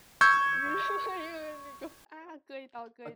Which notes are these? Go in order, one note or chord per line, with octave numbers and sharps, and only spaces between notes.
C#6 E6 G6 G#6